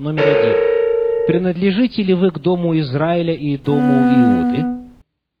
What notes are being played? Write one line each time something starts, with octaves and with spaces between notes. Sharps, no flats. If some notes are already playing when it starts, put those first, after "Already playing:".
A4 A#4 C#5
B3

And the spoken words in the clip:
Номер один. Принадлежите ли вы к дому Израиля и дому Иуды?